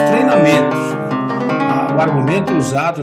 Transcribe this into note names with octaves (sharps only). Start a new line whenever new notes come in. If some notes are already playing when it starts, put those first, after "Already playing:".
Already playing: D3 A3
D2
D3
C3
D#3
C#2
C3
C#2 A#3
B3
D#3 C4
C#4
C3
C#2
D3
D#2
D#2 C4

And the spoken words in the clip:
treinamentos. Né? O argumento usado